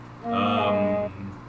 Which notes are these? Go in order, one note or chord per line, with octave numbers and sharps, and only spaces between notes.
A#3
G#3